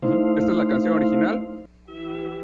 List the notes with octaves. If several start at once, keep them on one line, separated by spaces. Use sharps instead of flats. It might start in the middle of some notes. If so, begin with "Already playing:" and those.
A3 D#4 E4 C5 F5